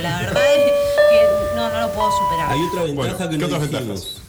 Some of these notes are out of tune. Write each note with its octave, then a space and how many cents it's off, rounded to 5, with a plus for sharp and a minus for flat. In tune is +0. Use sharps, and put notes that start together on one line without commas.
D5 -40
D5 +20
B5 +0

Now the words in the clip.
La verdad es que no, no lo puedo superar. Hay otra ventaja Bueno, que ¿qué no otras dijimos.